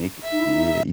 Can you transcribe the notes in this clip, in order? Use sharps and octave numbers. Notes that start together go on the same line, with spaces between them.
E5
D#4
E4
D#4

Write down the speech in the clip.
ikke i, i